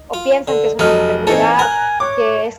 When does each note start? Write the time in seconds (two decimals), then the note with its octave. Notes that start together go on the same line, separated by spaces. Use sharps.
0.14 F4
0.48 D3
0.79 F1 F#3 D#4 A4 F6
1.27 E3 A#3 C4 D#4 A4 C#5 G#5
1.59 A#4 A#5 F#6
2.00 C#5 D6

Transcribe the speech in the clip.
o piensan que es una mujer vulgar, que es